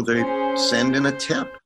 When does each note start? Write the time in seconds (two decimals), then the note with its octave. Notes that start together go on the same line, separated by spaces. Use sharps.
0.15 C#4 G#4 C5
0.76 C5